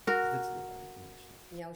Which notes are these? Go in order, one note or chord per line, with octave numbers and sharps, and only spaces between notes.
F#4 A#4